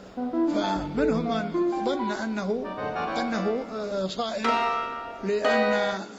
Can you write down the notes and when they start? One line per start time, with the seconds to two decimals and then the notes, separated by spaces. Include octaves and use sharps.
0.17 B3
0.33 E4
0.47 D4
0.64 A5
0.76 G1
0.97 A4
1.10 E3
1.25 F5
1.54 F4
1.72 G5
1.86 F#4
1.99 B5
2.64 F#3 D#4 D5
2.77 F#2 A2 D3 C5 D#5 F#5
2.95 E2 A3 D5 F#5 G#5 F6
3.07 E4 C#5 F#5 G5 C#6
3.32 B3 E4 D5 E5 F5
4.44 G4 A#4 E5 F5 E6
5.45 F#4 G4 B4 D#5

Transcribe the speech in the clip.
فمنهم من ظن أنه أنه آه، صائم لأن